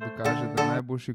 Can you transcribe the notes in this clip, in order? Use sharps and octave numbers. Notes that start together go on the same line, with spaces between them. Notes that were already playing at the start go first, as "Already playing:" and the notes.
Already playing: A3 C5
D3 A4
D3 A4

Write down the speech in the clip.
dokaže, da najboljši